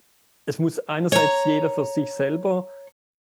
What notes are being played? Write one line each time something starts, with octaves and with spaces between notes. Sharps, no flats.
C#5 A#5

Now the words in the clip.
es muss einerseits jeder für sich selber